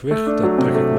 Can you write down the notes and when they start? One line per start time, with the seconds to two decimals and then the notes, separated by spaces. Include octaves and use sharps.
0.11 A3
0.26 D4
0.43 F#3
0.58 C3
0.75 A3